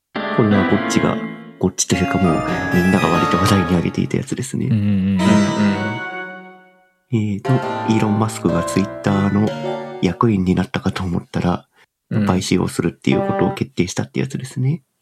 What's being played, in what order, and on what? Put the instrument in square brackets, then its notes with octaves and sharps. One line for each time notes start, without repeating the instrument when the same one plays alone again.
[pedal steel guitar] G#3 A3 D4 G4
B3 C4 E4 G4
E3 A3 A#3 C#4 F4
[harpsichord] C#4 [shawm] F5
[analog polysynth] A1 A6 [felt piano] D#4 D6 D#6
[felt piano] F1 F#2 [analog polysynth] D3 [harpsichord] F#3 [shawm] G#5
[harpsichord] G4 E5 [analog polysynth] D7 D#7
[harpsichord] D2 C5 D#6 [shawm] D#5
[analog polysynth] G#2 D3 C#4 [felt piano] D4 [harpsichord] C#5
[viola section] D#3 G4 B5 [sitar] D#4 E4 D#5
[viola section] F#3 C#5 F#5
[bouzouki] F3 A3 [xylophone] G4 F5 [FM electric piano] G5 F6
[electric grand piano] A2 A#3 F6 [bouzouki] G3 C4 D4 [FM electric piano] D#5
[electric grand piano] B1 E4 [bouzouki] C5 E5 [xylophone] D5
[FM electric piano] D3 F#4 [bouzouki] B4 [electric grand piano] E6 A6 B6
[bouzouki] A#3 [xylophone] C#5
[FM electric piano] F#4 D5 G5 [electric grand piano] F#5 A5 A#5
[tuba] G3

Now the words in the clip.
これはゴッチが、ゴッチというかもうみんなが割と話題に上げていたやつですね。うんうんうん。えーと、イーロン・マスクがツイッターの役員になったかと思ったら、うん買収をするっていうことを決定したってやつですね。